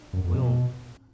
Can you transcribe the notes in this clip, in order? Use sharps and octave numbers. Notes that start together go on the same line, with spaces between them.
F#2
F2
B2